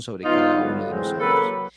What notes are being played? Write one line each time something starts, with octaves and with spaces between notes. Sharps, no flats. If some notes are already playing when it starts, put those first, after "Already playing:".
D3 F#3 B3 D#4 F4
D3 F#3 B3
A2 E3 G#3 C4
C#3 F#3 A#3 A4 B4